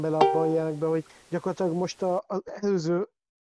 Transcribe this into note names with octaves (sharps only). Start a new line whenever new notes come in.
G4 A#4